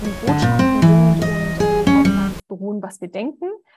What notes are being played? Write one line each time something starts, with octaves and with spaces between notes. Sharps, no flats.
C#5
D3
A#2
C4
E3
D#5
G#4
C#4
G3